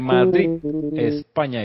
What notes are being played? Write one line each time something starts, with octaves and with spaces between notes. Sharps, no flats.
F#3
F3
E3
D3
D#3
D3
D#3
D3